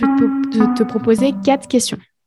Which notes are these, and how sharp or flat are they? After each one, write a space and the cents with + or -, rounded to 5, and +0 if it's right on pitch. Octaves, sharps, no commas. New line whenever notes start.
C#4 -25
B3 +0
G3 -5